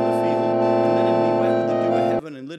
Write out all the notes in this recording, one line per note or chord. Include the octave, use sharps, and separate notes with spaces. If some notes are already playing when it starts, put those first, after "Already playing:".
Already playing: A#2 A3 C4 A5
A5
G5
D#5
F5